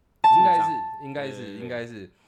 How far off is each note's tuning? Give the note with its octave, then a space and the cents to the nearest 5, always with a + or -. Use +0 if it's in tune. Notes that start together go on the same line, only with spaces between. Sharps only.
A5 +0